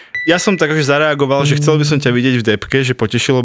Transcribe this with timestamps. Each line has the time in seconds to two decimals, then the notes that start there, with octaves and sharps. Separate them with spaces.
0.15 B6
1.40 D3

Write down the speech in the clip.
ja som tak že zareagoval, že chcel by som ťa vidieť v depke, že potešilo